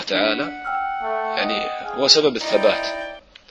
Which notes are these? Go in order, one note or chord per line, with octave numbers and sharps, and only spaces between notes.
D4 F#5 B6
G5 E6 F6
A3
D#5
G#4 F5
D#4 E4 D5 G5